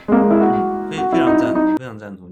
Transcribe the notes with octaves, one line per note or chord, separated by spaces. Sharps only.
G#3
A#3
G#3
E4
F#4
F#4
E4
D#4
D#4
D#4